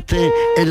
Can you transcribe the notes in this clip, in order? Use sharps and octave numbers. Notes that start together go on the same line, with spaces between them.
A#4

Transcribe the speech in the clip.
T en